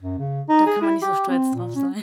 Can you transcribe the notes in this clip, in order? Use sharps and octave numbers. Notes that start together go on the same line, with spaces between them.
F#2
C#3
D#4
G#4
E4
G4
C4
A#2
C#4